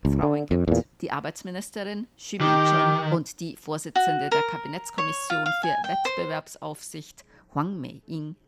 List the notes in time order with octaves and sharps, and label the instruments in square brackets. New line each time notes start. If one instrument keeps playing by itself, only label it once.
[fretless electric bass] C#2
D3
F2
E2 A#2
[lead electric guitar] D#3 [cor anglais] G4
[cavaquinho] F#4
A#4
C#5
F4
F5
G#5
G5
C5